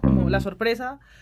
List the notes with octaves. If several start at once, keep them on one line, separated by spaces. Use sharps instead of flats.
C2